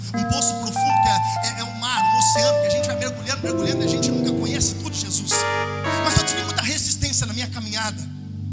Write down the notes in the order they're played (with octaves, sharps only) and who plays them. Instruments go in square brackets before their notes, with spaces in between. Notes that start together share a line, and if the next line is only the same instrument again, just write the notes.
[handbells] A#3
G5
A5
F5
A5
D5
[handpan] E4 F4 C5 E5
B2 E3 D#4 G4
A#4 E5
B3 C#4
E4
[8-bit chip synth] G#4 A#4 D5
D#4 E4 C#5
G#4 F#5 G#5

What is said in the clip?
um poço profundo que é, é, é um mar, um oceano que a gente vai mergulhando, mergulhando e a gente nunca conhece tudo Jesus. Mas eu tive muita resistência na minha caminhada